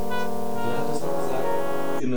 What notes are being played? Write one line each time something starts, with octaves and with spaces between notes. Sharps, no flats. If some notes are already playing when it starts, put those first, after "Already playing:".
Already playing: G2 D3 A#3
B4
A#4
E2 C#3 F#3 C#4
A#4